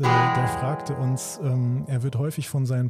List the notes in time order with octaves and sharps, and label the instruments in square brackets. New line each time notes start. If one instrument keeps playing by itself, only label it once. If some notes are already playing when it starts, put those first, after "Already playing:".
[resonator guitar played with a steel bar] E3 F#3 G#3 G4 G#4